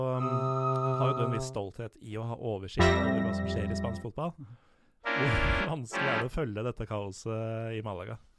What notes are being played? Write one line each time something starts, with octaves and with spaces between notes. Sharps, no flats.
C3 D#6 E6
F2 G3 E5 A#6
A#3 C#4 D4 E4 F4 A#4
F3 G3 A3 C#4 E4